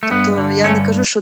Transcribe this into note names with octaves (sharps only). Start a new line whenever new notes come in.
A3
G2 B3
D3
G2 A3 C#4